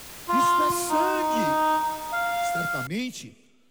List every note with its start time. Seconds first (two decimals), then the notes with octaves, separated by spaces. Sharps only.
0.28 F4
0.89 D#4
2.12 F5